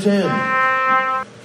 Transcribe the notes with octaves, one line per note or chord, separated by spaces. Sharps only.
C4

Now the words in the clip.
10.